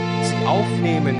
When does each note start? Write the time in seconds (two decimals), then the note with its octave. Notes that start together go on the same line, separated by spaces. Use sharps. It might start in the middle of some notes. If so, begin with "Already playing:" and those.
Already playing: A#2 F3 F4 A4
0.85 G4